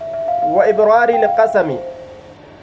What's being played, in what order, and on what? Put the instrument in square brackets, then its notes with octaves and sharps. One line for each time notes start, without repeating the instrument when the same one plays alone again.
[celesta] E5
E5
F5
F5
E5
E5
F5
G5
F5
E5
C5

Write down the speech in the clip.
wa ibraari liqasami